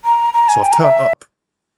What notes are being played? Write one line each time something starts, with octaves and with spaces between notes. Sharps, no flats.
A#5
A#5
G#5
G5
A#5
E5